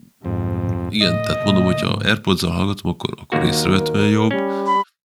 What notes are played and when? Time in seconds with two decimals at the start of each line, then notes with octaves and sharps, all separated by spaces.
0.25 B1 F2 G#2
1.00 A2 D#5
1.38 A#2 D3 A3
1.81 G#2
3.32 D#2 A#3 F#4
3.48 A#4
4.31 G3 C#4
4.66 B5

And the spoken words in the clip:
Igen, tehát mondom, hogyha AirPods-zal hallgatom, akkor, akkor észrevetően jobb.